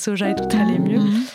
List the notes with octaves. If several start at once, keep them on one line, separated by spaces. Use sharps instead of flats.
C#4 E4 F4 D#5 F#5
C2 F#4 A#4 F#5
G#5 C#6 A6
C3 D#3 G#3 A3 C4 C#4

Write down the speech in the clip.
soja et tout allait mieux